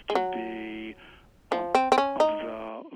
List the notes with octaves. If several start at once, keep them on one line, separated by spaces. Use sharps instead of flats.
G#3
F#3
F3
C4
C4
C#4
D#4